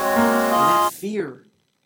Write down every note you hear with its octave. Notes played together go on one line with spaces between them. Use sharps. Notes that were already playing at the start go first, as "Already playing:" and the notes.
Already playing: G#3 C4 F#4 C#5
A#3
F4 G#4 D#5